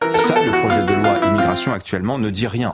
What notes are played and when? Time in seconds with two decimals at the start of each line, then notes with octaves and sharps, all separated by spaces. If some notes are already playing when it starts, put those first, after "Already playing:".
0.01 E3 A#4
0.14 A4
0.19 A#4
0.24 B3
0.36 A4
0.47 E3
0.53 F#4
0.70 B3 F4
0.88 F#4
0.93 E3
1.04 F4
1.15 E3
1.22 E4
1.38 C4 F4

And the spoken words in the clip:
Ça, le projet de loi immigration actuellement ne dit rien.